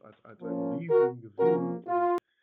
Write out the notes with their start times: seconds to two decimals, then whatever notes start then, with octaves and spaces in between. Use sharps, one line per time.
0.41 F3 A#3 C#4
0.89 F#4 A#4
1.38 F3 A#3 C#4 F#4 A#4
1.88 F4